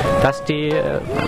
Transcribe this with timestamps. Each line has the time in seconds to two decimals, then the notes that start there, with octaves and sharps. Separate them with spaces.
0.05 C#5
0.71 C4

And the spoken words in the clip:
dass die äh,